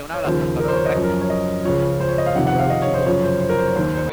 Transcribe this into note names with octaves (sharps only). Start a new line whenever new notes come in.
C#5
D#2 C#3 F3 C5
A#4
C5
C#5
D#5
F#2 F3 C#5
A#4
C#5
D#5
C#2 C#3 F3 C#5
C5
C#5
D#5
F5
F2 C3 D#3 F#5
F#5
F5
D#5
C#5
C5
F#2 C#3 F3 C#5
C5
C5
A#4
C5
C#5
D#2 D#3 C5
C5